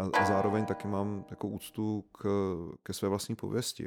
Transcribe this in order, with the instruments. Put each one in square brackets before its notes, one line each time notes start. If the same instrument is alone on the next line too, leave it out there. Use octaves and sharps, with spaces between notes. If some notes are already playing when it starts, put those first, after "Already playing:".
[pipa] D#3 A#3 D4 B4